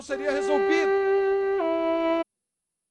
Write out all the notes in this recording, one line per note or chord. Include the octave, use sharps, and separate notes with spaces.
G4
E4